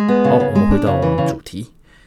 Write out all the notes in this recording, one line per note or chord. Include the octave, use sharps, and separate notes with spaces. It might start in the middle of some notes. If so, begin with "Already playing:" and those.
Already playing: G#3
B3
C#3
C#3
G#3
D4
C#3
E3
C#3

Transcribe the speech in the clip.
好，我们回到我们主题，